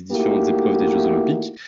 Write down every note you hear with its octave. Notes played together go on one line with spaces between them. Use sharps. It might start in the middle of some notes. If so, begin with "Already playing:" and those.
A3 A#3 D#4 E4 F#4 G4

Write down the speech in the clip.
différentes épreuves des Jeux Olympiques.